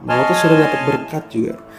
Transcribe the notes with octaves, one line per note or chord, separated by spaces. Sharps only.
C#5 D#5 G#5 A5 C6 F6